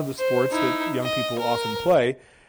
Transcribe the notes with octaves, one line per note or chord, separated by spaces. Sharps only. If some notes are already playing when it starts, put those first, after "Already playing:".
C5
D#4 E4
D#5
A#4